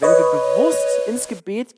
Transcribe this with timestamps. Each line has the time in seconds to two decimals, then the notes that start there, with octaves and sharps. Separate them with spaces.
0.03 B4 C#5 D#5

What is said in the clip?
wenn wir bewusst ins Gebet